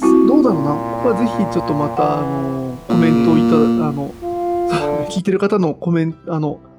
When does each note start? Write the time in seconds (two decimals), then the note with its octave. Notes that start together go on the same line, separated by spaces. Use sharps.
0.02 C4 E4 F#4
0.39 A#2
1.97 E3 F#5
2.90 A#2
4.23 F4
4.79 D3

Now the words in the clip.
どうだろうな。ここはぜひ、ちょっとまた、あの、コメントをいた、あの、そうね聞いてる方のコメント、あの、